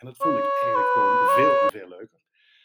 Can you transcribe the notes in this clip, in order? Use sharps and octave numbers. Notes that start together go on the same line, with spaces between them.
C#5
B4
C#5